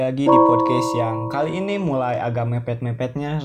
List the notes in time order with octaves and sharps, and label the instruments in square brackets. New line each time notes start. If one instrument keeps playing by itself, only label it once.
[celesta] E4 C5 D5 A#5 B5 C#6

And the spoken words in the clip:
lagi di podcast yang kali ini mulai agak mepet-mepetnya